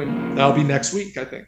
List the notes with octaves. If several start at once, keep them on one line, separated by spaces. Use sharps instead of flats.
C#3 F3 F#3 A#3